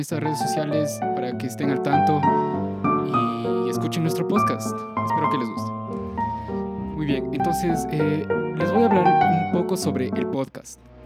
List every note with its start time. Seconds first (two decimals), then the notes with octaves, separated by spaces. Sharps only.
0.11 A#2
0.25 A5
0.40 F#3 A3 G5
0.57 D#5
0.71 A2 D5
1.02 F#3 A3 F#5
1.32 A2
1.63 F#3 A3
1.92 G2 G5
2.23 D3 F#3 A3 A#5
2.53 G2
2.84 D3 F#3 A3 D6
3.14 A#2 D#6
3.44 F#3 A#3
3.74 A#2
4.05 F#3 A#3
4.36 A2 D6
4.65 A3
4.96 A2 C6
5.10 A#5
5.24 A3 C6
5.56 A2
5.87 G3 A#3
6.17 A2 A#5
6.48 G3 A#3
6.78 C2
7.09 C3 F#3 A3
7.39 C2 G5
7.69 C3 F#3 A3 F#5
8.00 G2 A#4
8.30 D#3 F#3 A#3 A#4
8.60 G2 C5
8.75 G5
8.91 D#3 F#3 A#3 A5
9.05 G5
9.21 G2 F#5
9.52 F#3 A3
9.82 G2
10.12 F#3 A3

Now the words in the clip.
estas redes sociales para que estén al tanto y escuchen nuestro podcast. Espero que les guste. Muy bien, entonces eh, les voy a hablar un poco sobre el podcast.